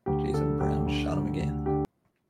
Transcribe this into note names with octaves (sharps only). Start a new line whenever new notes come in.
D2 G4
D3 A4
D2 G4
D2
D2
D2
D3 G4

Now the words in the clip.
Jason Brown shot him again.